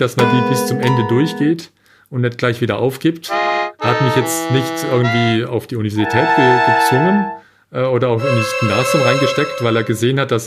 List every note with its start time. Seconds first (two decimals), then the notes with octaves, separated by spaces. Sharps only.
0.19 G#3 A#3 B3 B4
0.83 A#5 B5
3.31 F4 G#4 D#5
3.82 D#4 A4
4.21 E3
5.04 F5 B5
5.99 E4 A#4 E5 F#5 G#5 A5
8.20 C5 C#5 E6